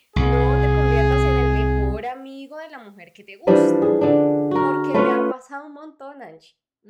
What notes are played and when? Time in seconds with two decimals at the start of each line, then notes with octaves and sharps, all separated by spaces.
0.16 C2 C3 G#4
3.47 E3 F3 G3 D4
3.82 G#4
4.01 D3 D4
4.51 F#4 A#4
4.94 A3 C#4 F4 B4